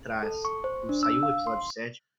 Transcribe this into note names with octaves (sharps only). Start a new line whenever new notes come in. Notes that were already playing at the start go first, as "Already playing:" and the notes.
A4
C#6
C5
D4
E6
F5
C6